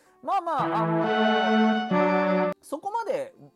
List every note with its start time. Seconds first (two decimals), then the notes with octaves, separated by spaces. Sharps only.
0.59 E3
1.04 A3 F#5
1.91 F#3 D4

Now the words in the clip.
まあまあ、あのー、そこまで、